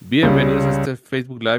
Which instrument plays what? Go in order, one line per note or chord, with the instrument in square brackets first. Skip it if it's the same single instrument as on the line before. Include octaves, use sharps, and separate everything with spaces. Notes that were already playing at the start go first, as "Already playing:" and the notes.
[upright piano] C#2 C#3 G3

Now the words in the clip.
Bienvenidos a este Facebook Live.